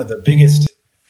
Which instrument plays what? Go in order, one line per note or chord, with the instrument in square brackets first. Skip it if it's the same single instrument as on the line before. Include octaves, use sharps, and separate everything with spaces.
[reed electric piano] D3